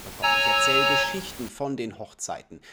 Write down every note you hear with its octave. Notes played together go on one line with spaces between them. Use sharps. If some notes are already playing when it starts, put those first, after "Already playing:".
C#5 G#5 A#5 E6